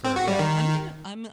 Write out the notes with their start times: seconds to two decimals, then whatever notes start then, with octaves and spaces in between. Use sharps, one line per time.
0.05 C4
0.16 F#4
0.28 G3
0.39 D#3